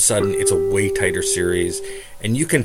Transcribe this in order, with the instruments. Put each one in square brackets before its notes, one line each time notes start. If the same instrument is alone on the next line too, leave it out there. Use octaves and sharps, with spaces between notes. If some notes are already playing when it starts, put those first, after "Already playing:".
[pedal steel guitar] G4 E6